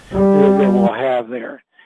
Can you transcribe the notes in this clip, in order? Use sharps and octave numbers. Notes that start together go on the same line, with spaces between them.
G3